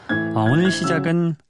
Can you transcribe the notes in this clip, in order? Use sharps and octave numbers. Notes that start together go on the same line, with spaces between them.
A2 E3 G#6
G#6
G#6
C#3 F#3 E6